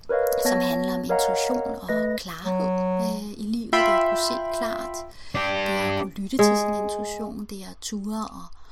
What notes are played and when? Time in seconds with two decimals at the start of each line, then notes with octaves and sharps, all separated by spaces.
0.09 A#4 B4 C#5 D#5 F5
0.45 B3 C#5 A5 A#6
1.09 A#4 C#5 D#5 F5 F#5 A#5
1.89 A3 B4 D#5 A#6
2.45 F#3
3.73 F4 E5 G5 B5 C6
5.35 D4 G4
6.39 G#3